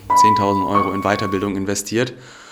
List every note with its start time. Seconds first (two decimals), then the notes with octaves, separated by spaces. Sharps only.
0.10 B5
0.75 C#6